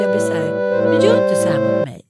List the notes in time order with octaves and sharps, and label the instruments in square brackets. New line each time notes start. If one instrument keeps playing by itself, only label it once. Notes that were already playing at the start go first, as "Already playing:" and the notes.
Already playing: [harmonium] G3 B4
A2
G3
A2 C5
B4
G3 C5
A2
G3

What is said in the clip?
Jag blir så här, men gör inte så här mot mig.